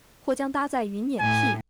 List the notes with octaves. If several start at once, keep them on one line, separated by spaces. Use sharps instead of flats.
A2 G#5